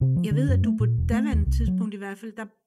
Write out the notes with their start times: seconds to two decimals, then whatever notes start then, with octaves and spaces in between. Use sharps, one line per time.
0.01 C3
0.16 F3
0.31 D3
0.48 F#2
0.63 A3
0.80 A#2
0.98 E1
1.12 A3
1.33 D#2
1.46 C2
1.67 F#3